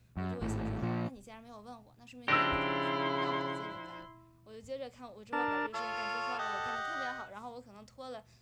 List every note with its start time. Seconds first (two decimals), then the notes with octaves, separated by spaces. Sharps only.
0.17 F#2
0.41 G#1 A2
0.82 A#2 F3
2.28 C#3 F3 D4 E4 G4 C6 E6 A#6
5.33 D4 A#4 A5
5.74 F4 A4 C#5 F5
6.39 G4 D#5 F#5